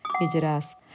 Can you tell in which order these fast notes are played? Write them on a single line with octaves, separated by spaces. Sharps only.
D#6 D6 F#5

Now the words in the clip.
e dirás: